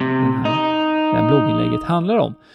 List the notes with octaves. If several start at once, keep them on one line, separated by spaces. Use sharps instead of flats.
C3
D#4